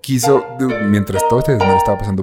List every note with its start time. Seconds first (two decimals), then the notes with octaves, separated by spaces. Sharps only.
0.23 A#4 F5 A5
0.69 F4 A4 D5
1.13 A#4 D#5 A#5
1.60 A#4 D5 G5 A#5